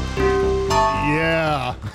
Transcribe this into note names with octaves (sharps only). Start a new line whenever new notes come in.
C#4 G4
E5 A5 A#5 C#6 D#6 A6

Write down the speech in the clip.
Yeah.